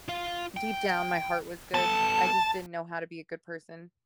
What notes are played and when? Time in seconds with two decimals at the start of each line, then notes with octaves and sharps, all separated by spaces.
0.08 F4 F5
0.57 G5
1.74 B3 A4 A5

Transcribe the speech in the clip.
deep down my heart was good. I just didn't know how to be a good person.